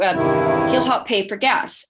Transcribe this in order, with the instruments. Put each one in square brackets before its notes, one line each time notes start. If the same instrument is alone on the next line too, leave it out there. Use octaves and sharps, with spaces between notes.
[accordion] E2 G2 C3 D#3 E4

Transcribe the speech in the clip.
Uh, he'll help pay for gas.